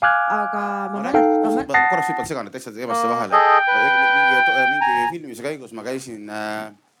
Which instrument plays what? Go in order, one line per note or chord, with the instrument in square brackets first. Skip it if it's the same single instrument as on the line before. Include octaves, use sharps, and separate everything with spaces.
[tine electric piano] F5 G#5 D6 F6 F#6 G#6
D#4 A4 F5 G5
F#5 A5 D#6 A6 A#6 C7
[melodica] A#3
[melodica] G#4 A4 D#5 [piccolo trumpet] G5
[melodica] B4
G#5 A#5